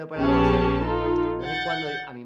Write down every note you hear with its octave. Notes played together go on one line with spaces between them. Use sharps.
A#1 B3 C#4 G4 G#4 A5
D#4 F4 A4
F#5 G6 A6